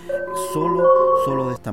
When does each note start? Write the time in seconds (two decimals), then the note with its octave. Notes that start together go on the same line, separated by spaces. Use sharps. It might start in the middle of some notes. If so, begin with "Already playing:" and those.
Already playing: F4
0.09 C#5
0.27 F#4
0.44 F#4
0.61 F#4 B5
0.79 C5
0.84 C#6
0.96 G4 C6
1.08 C#6
1.13 A#4
1.30 E4 B5